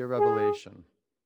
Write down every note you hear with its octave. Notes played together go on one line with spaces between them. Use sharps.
G#4